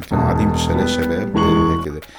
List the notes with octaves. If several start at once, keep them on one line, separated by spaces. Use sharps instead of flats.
E1 B2
G3 B3
E1 E3 G#3 C#6 F#7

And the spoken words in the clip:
كانوا قاعدين بالشاليه الشباب هيك